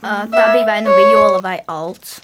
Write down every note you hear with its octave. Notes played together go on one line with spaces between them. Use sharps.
E5
C#5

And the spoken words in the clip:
uh, tā bija vai nu viola vai alts.